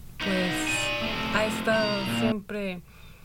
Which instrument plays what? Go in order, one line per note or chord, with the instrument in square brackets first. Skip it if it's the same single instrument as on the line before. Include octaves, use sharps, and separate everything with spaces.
[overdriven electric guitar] B3 D#4
D5 G#5
A3 C4
C2 A#5
A#2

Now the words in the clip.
pues ha estado siempre